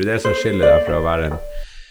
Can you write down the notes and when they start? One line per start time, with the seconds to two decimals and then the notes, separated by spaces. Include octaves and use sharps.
0.25 C5
0.63 D5